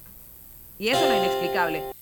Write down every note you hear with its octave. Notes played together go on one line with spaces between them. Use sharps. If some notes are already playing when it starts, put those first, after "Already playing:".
C3 C4 F4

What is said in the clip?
Y eso no es inexplicable.